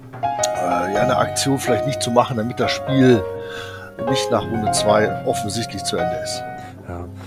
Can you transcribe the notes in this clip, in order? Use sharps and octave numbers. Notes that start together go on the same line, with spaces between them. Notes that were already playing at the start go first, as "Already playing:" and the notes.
F5 G#5
D#5 F#5
D#5 F#5
F5 G#5
D#5 F#5
D#5 F#5
C#5 F5
C5 D#5
A#4 C#5
C#5
G#4 C5
F#5
F5
D#5
C#5 F5
D#5 F#5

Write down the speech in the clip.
äh, ja, eine Aktion vielleicht nicht zu machen, damit das Spiel nicht nach Runde 2 offensichtlich zu Ende ist. Ja,